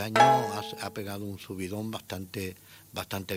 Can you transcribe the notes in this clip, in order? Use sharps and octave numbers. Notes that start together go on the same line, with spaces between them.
A3 G#5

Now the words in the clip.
año ha, pegado un subidón bastante bastante